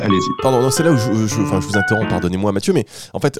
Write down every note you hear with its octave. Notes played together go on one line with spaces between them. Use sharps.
C#6
G#4 A4
F#4 C5
D3
F#5
F3 A3 D#4